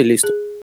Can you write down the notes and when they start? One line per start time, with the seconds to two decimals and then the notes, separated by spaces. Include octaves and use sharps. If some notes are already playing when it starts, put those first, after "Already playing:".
0.23 G#4